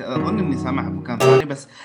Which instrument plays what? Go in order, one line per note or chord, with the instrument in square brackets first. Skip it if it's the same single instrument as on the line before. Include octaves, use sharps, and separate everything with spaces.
[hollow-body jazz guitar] F#2 D#3
[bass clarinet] C3 [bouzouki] E3 F#3 G4 [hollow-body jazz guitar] A#3 G#4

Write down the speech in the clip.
أظن إني سامعها في مكان ثاني بس